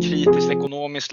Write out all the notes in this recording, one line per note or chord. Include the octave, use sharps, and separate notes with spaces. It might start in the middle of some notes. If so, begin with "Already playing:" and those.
Already playing: D2 F3
C3 G#4